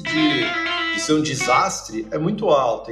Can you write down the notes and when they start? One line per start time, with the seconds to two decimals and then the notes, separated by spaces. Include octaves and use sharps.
0.06 E4
0.18 F4
0.30 E4
0.42 F4
0.54 E4
0.66 F4
0.77 E4
1.41 F#4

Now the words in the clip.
de, de ser um desastre é muito alta.